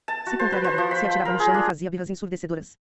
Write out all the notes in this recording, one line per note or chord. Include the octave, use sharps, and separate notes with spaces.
A5
F#4
C5
B4
C5
F3
B5
G5
A#4
G#4
D4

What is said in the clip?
Se contrariada, se atirava no chão e fazia birras ensurdecedoras.